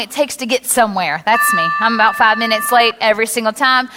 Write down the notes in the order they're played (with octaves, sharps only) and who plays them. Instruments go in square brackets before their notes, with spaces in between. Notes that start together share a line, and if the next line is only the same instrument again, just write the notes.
[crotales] D6 A6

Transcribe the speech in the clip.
it takes to get somewhere? That's me. I'm about five minutes late every single time.